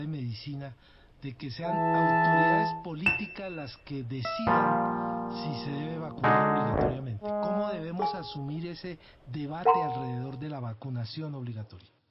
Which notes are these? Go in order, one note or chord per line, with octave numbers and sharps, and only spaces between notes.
E3 E4 G#4 B4 E5 A5
E7
E5
A#2 F3 G3
D3 G#3 D#4 F#4
G#1 D2
G#3
G#4 G#5
A#4 F#5 A#5 C6